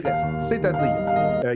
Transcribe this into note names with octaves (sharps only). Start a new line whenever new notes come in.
D#2 F5
D#2
D#2
D#3
F5
D#3 D#5
G3
F5
D#2 D#5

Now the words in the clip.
restent, c'est-à-dire euh,